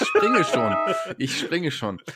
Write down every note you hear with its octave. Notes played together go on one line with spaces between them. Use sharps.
G#4 D#5 G#5
D#4 G#4 E5